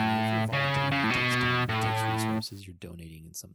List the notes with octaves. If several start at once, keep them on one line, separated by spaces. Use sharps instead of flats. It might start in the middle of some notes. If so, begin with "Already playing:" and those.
Already playing: A2
C#3
C#3
A2
B2
A2